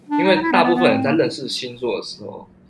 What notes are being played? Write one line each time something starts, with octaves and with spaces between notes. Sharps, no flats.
D4
D#4
D#4
E4
B3
B3
B3
C4
A#3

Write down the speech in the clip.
因为大部分人在认识星座的时候，